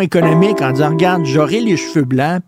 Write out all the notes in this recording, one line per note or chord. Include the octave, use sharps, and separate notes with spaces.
C#4 E4 F4 G4 D5 E5